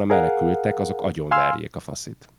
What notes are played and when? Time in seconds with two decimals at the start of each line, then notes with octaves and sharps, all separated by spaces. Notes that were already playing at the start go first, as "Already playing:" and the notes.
0.10 G#4 A#4 F5 F#5
1.31 F5 G#5 C6 E6 F6